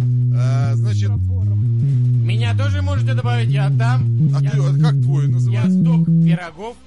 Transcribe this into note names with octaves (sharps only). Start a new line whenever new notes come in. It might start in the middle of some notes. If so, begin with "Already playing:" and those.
Already playing: B2
A#2
G#2
F#2
G#2
B2
A#2
C#3
B2
A#2
G#2
F#2
A#2
A#2
C#3
B2
A#2
D#3
C#3
C#3
D#3
C#3
B2
C#3
B2
A#2
F#3
E3
E3